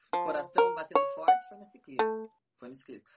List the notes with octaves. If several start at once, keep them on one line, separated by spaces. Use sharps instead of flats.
F3
A#4
C#5
F#5
A3